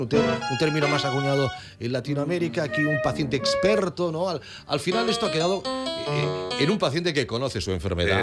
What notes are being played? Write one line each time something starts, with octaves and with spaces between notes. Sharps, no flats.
G#1 C3 A#3 B4 E5
G#5 F6
D4 F#4 F5 C7 D#7
F#5 C#6
C#3
A#2
D#5
D2
C#5
F#3
A#3
D#4
F5
C4
E4
D3
F#2
B3